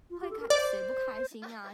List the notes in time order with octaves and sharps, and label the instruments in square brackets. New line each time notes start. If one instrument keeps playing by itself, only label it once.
[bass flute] F4
G4
A4
A#4
[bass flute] C5 [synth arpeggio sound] D5